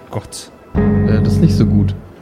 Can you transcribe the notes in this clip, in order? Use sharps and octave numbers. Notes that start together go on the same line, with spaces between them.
G1 F#2 G#3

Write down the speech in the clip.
Gott. Äh, das ist nicht so gut.